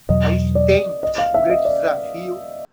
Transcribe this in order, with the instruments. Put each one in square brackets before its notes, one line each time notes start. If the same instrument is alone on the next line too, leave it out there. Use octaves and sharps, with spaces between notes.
[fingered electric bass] E2 B2 F#3 [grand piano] D#5
[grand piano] D5
D#5
F5
E5
D#5
D5